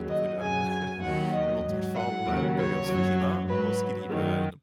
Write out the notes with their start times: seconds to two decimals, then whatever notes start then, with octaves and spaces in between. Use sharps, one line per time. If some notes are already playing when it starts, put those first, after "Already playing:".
Already playing: D#2 C#3 F#3
0.09 D#5
0.39 F#2 C#3 F#3 G#5
0.70 G#5
1.01 D#2 D#3 F#3 F#5
1.32 D#5
1.63 G#2 F#3
1.93 F#5
2.25 D#2 C#3 F#3
2.56 C#5
2.86 F#2 F#3
3.47 G#2 F#3 B4
4.10 F#2 D#3 F#3